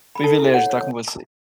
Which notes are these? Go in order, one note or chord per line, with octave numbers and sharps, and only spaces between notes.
B5
A4 A5
E4
C#5 F#5
C#5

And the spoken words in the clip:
Privilégio estar com você.